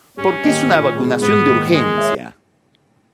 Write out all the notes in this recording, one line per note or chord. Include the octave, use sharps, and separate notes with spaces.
G2 C#4
D#3 A#3 D#4 G4
A#2
G#3 B3
G#2 B3
D#3 A#3
G#3 A#3
C#5 E5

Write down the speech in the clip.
porque es una vacunación de urgencia.